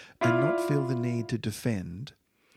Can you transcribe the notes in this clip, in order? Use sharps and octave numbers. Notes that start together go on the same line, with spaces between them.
E4 F4 D5 F5